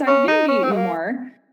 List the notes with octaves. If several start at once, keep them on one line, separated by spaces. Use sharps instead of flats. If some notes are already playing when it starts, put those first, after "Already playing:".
C#4
D#4
C#4
C4
G#3
A#3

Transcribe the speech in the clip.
I'm going to be eating more.